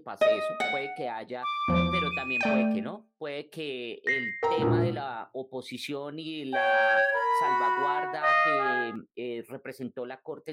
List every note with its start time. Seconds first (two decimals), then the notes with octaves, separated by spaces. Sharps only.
0.21 D#5
0.60 F#5
1.43 D6
1.68 E2 F3
2.12 D#7
2.41 A3 D5 G5
4.07 A#6 C7
4.43 A#4 G5 A#5
4.58 E1 A#1
6.53 C#5 G5
7.14 A#4 B5
7.43 F#4
8.22 D#5 F5
8.59 G#4